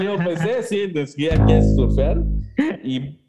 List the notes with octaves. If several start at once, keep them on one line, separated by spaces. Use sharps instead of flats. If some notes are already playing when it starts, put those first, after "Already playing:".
D1 G#1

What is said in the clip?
yo pensé, sí, decía que es surfear. Y